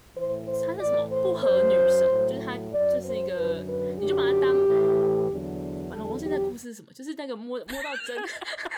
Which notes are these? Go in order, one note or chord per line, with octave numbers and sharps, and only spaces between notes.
A2 E3 C5
C5
A2 E3 D5
C5
F#2 F#3 C5
A2 F#3
F#2 F#3 D5
C5
F#2 D3 F#3 B4
B4
F#2 D3 F#3 G4
A2 E3
E2 D3 F#3
E2 D3 F#3 A4
G4